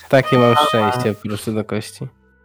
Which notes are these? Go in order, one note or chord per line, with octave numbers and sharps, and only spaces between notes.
D#5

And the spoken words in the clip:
Takie mam szczęście, proszę do kości.